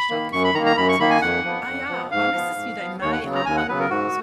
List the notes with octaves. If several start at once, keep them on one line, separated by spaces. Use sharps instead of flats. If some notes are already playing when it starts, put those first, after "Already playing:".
Already playing: B5
D#3 A#3
F#2 C#6
B5
D#3 A#3 A#5
A#5
F#2 B5
C#6
D#3 A#3 B5
G#5
F2 F#5
F3 B3
F2
F3 B3
G#2 F5
F3 B3
G#2
F3 B3
D#2 C#5
F#5
C#3 F#3 B3
A#5
D#2 G#5
F#5
C#3 F#3 B3 B4
A#4
G#2 F#4